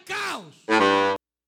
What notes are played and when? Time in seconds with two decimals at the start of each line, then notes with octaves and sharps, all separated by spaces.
0.69 A2
0.79 G2